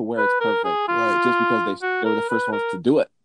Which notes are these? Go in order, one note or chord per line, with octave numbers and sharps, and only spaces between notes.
B4
A#4
G#4
F4
F#4
A#4
B4
A#4